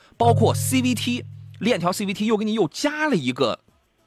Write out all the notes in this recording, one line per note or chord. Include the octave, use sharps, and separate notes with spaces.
G#2 D3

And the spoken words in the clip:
包括 CVT 链条 CVT 又给你又加了一个